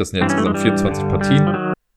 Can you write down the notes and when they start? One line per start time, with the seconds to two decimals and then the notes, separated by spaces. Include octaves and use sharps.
0.21 G2 E3 C4
0.30 C#4
0.38 A3
0.46 G#3
0.54 G3
0.88 G2 D3
1.21 G3
1.47 F3
1.54 D#3 F#3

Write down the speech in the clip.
Das sind ja insgesamt 24 Partien